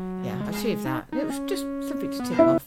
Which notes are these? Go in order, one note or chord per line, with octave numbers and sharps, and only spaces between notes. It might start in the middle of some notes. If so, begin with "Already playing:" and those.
Already playing: F#3
G#3
D#4
D#4
C#4
B3
E4